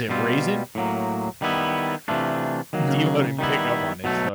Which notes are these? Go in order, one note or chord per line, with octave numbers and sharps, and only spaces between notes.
B2 G3 C4 F4
A2 F#3 A#3
D#3 G3 B3 E4
C3 E3 A3 D4 F4
D#3 F#3 A#3
D#3 G3 B3 E4
B2 F#3 A3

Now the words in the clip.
it raisin? No, You didn't pick up on it, so